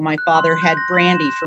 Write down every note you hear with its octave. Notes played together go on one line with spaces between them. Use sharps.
F#6
C6
G6
A#6
C6
E7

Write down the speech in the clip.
my father had brandy for